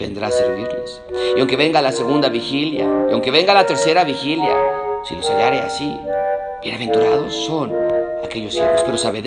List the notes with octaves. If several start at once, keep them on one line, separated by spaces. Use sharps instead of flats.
F#4 B4 D#5
F#4 B4 D5
F4 A#4 D5
D4 G4 C5 D#5
A#4 C#5 E5
G#4 C#5 F#5 A#5
A#4 D5 G5
B4 D5 G5
E4 A4 D5 F5
F4 A#4 D#5
F4 G#4 B4 E5